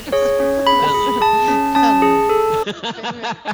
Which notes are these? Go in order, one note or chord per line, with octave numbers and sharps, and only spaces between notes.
G#4 C#5
C#4
G#4 B5
G#4
G#4 A5
C#4
C#4 A5
G#4
A4